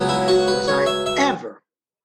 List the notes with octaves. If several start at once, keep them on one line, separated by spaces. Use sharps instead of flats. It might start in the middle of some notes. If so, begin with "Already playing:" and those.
Already playing: C#2 C#3 F#3 B3
E4
F#4
B4
C#5
E5
E5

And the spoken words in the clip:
was I ever